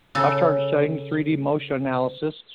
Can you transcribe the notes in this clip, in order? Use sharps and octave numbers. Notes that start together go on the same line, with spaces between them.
C#3 A4